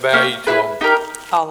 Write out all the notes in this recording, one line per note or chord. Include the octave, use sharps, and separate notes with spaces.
A#3 C#4 E4 G4
E4 G#4 B4
D#4 G4 A#4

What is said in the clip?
value to them? All